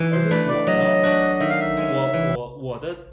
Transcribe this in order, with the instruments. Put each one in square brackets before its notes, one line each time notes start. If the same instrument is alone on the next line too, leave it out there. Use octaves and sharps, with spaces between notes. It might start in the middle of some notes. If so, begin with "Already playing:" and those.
Already playing: [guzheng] E3
[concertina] C5
[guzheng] A3 D4 [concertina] B4
[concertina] D5
[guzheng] F#3 [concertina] D#5
[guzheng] A3 D4 F#4
[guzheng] D#3 [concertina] E5
[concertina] F5
E5
[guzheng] G#3 C#4
E3